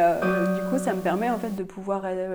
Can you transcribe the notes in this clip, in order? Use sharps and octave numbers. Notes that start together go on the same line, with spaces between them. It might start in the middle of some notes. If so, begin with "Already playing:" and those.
F#3 D5 D#6 G6